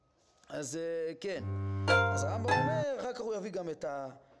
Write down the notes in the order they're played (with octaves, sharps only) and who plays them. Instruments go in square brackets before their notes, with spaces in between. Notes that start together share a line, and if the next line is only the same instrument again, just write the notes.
[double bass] G2
[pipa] A#4 C5 F5
[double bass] B2 D#3 [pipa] G#4 A5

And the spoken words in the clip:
אז אה, כן, אז הרמב"ם אומר, אחר כך הוא יביא גם את, ה,